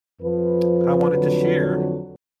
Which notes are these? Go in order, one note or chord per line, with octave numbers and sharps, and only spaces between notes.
F2 F3 B4
F2 D3 F#3